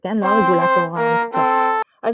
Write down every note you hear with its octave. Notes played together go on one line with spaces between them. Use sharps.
C4 C5
C5
A#3 A#4
C4 A4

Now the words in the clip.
כן? לא הרגולטור המחוקק. אז